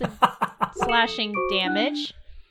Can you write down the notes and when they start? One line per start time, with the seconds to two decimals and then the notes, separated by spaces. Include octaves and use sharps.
0.76 F#4 G#4 A#4 F#5
0.89 A4 D#6 C#7 E7 F#7
1.34 F#4 C5 C#6 D6 D7
1.64 D4 E4 F#5 F#6
1.80 D4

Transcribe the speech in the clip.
of slashing damage.